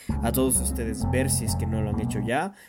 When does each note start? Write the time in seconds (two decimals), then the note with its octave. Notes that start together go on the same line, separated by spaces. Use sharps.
0.09 C#2 C#3 A3
0.25 G3
0.32 G#3
0.46 F3
0.55 C#2 C#3 F#3
0.71 C4
0.86 B3
1.00 F1 F2 C3 A3
1.18 A3
1.24 G#3
1.39 G#3
1.46 F1 F2 C3 A3
1.92 B1 B2 A#3